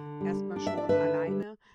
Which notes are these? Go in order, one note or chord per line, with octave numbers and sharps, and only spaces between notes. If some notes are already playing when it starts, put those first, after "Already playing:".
Already playing: D3
G3
D4
E5
D5
D3 B4 E5
G3